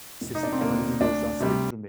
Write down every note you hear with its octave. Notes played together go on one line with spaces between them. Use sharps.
F1
D#4
D4
C4
D#2 D3 A#3
D2 D4
C3 G3